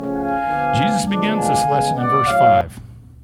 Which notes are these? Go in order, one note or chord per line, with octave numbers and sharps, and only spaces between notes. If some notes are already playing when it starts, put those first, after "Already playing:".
Already playing: C#3 F3 A3 C#4
F5 G#5
D3 F3 B3 D4
D3 F3 G#3 B3 D4
F5 G#5
C#3 G#3 B3
D5 F#5
A2 F#3 A3 C#5 F5